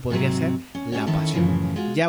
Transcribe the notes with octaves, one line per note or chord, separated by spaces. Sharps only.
G#2 C3 F#3 C4
C#4
G#3 C#4 F#4 G4 C#5
D#3 C#4 E4 A4
F#2 A2 C#3 E3 F3
G#3 F4 F#4